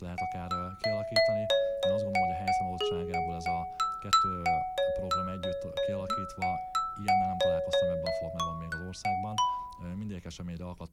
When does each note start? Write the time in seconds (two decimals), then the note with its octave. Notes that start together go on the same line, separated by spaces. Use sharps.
0.18 F#5
0.51 E6
0.84 E5
1.16 E5
1.50 C#5
1.83 C#5
2.15 F#5
2.48 F#5
2.81 G#4
3.14 F#5
3.46 F#5
3.80 E6
4.13 E6
4.46 F#5
4.78 C#5
5.11 E6
5.43 C#5
5.77 C#5
6.10 E6
6.42 F#5
6.75 E6
7.08 F#5
7.41 C#5
7.73 C#5
8.06 E5
8.40 C#6
8.72 F#6
9.05 F#5
9.38 B5